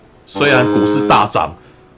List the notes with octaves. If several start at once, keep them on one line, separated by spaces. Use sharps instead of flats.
G2
G#2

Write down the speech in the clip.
虽然股市大涨，